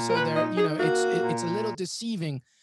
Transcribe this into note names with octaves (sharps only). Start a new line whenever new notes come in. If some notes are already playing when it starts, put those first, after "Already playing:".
Already playing: A#2
A#4
B4
D#4 D#5
G#4
A#3 F#4
A#2